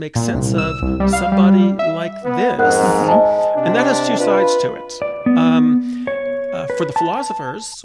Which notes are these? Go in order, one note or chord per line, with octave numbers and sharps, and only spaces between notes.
A#2
C2
E6
C2
G3
F5
G3
E5
B3
F2 G#2 A#4 F#5 F#6
D#5 G#5 A5
C3 D4
F4 B4
D5
B3
C#5
B4
A5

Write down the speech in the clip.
make sense of somebody like this, and that has two sides to it. Um, uh, for the philosophers,